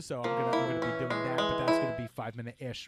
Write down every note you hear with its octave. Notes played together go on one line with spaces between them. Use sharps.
F3 A#3
E4
E3
C#4
E3 G#3
G#3
E4